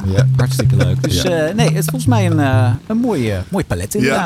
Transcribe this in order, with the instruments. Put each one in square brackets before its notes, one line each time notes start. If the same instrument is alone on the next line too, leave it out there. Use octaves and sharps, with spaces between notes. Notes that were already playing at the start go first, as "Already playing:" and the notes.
Already playing: [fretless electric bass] G3
C3
C3
C4
D#3
A2
A2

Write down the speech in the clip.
Ja. Hartstikke leuk. Dus Ja. eh, nee, het is volgens mij een, eh, een mooi, eh, mooi palet Ja, inderdaad.